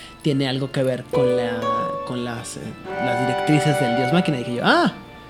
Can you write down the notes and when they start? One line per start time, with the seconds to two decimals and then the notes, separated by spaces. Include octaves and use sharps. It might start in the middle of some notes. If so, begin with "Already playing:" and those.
1.13 B3 B4 D5
1.62 C#5
2.86 G3 F#5